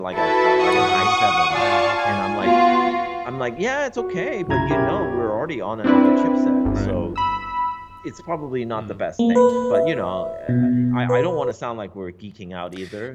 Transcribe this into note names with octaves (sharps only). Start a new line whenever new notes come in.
E4 F#4 A4 B4 E5
F#5 C#6 D#6
F4 D5 F5 G#5 A5 C#6
G#5
B3 F4 F#4
F#4
B1 F#2 C#3 E4 A#5 G#6
C#4 E4 G4 A#4 C#5
C4 D4 E4 B4
G1
B5 E6
A#3
B4
E5
B2
B4